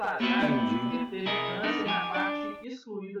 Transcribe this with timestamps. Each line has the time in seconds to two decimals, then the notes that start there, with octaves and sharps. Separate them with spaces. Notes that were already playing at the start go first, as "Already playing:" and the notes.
0.20 A#3 B3 E4 F#4 G4 B4
1.26 C3 E4 G#4 A#4 D#5
1.64 B3 D4 D#4 A#4
1.85 F3 G4 G#5
2.15 D4 D5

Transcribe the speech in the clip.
azar Entendi. que ele teve câncer na parte excluída